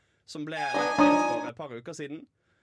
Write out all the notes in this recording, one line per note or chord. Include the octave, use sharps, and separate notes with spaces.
G#5
B3 D4 D#4
F3 D4 D#4 C#5 D#6